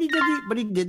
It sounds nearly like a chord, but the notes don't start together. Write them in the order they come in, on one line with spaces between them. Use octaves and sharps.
A#6 F6 A6 C6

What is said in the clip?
he did the, but he did